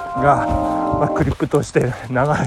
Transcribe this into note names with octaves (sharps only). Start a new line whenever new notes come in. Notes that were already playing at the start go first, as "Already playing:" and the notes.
Already playing: F4 G4
A#2 F3 C4 D#4
A2 A3 C4
G3 D4 F4
D#3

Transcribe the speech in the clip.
が、まあ、クリップとして流れ